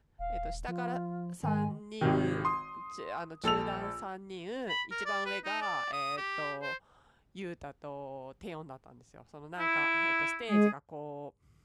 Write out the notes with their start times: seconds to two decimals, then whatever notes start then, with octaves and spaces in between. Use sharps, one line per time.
0.19 D#1 F5
0.68 F3 F4
1.43 G#2 D#3 G#3 G#5
2.01 G#1 C3 D#3
2.45 C6 D#6
3.44 A#1 A4 E6 F7
4.69 B5
4.91 A#4
5.05 D5
5.26 B4
5.45 D#4
5.62 D5
5.93 D#6
6.17 G4
6.62 C5
9.59 E4
10.49 G#3 G#4